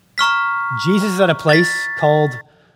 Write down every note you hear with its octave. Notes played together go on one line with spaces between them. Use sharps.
A#5 C#6 F6 B6
A6 B6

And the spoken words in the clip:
Jesus is at a place called